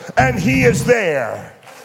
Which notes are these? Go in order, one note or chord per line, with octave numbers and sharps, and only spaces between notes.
C3
E3
D3
E3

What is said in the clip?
and He is there.